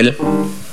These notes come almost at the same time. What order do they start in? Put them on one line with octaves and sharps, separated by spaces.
D#3 D3 G3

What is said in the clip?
él,